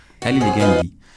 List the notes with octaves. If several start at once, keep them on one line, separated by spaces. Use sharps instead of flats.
F#4
F#2 G#4 C5
D#4 F4 B4 D#5